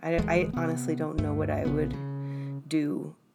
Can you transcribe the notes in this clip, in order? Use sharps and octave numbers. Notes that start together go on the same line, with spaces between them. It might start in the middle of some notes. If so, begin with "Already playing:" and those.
D1 D2 E3 G#3
C3 B3
D2 G2 A3
A#1 C#3 B3
C#3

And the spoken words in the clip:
I, I honestly don't know what I would do